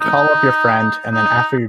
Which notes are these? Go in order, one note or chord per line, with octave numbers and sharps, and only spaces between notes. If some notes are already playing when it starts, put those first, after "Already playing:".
Already playing: D#4
D#4